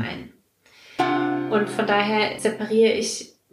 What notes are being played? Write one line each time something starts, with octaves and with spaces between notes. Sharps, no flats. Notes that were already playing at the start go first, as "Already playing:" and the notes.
C3 D4 F4 F#5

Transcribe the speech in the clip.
ein. Und von daher separiere ich